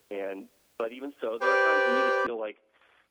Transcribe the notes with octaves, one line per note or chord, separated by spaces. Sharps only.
G4 B4 C5 D5 G5